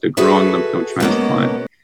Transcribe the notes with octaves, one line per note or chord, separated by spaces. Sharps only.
F#4 G#4 A4 B4 E5
B2 G#3 A#3 B3 C#4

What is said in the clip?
the groin lymph node transplant.